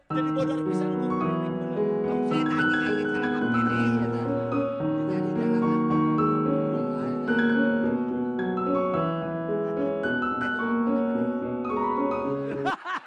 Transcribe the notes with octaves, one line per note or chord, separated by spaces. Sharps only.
D#3 E6
D#3
F#3
B3
C#6
E3 D#6
E3
G#3
B3
D#3 E6
G#6
E6
D#3 F#6
G#6
G#3 G#6
F#6
B3
G#6
A#2 F#6
E6
A#2 F#6
A#3
C#4
C#4 D#6
D#3
F#3
A#3
D#3 C#6
D#3 C#6
G#3 E6
C#4
B2
B2
A#3 F#6
G#6
F#6
C#4
B2
B2
F#3 G#6
E6
C#4
C#6
E3 E6
E3
G#3
C#4
B2 F#6
E6
B2
F#6
A#3 C#6
C#4
B2
B2
D#6
G#3 C#6
A#5
B5
C#4 C#6
D#6
C#3
C#3